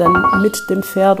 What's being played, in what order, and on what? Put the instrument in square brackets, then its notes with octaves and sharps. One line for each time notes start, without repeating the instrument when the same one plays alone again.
[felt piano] C#6
F6
C#6
F6